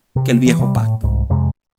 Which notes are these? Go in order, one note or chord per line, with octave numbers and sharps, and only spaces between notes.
C3
E3
C3 E3 G3
A2
C2 G#2
F2 C3 G#3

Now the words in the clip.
que el viejo pacto.